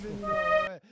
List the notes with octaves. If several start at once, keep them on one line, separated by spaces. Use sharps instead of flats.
D#5